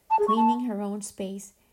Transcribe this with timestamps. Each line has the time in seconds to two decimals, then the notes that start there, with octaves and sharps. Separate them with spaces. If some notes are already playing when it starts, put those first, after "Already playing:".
0.11 A5
0.19 G#4
0.28 C#6
0.37 A5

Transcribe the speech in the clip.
cleaning her own space,